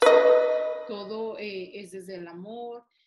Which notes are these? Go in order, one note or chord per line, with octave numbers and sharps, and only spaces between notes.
B4 D#5